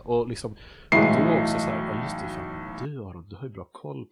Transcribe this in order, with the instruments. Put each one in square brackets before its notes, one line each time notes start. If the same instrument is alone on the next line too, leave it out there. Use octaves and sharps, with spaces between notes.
[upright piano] B1 A2 F#3 [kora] E3 G#3 [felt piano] C7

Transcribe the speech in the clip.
Och liksom, då också så här, ja just det, fan, du Aron, du har ju bra koll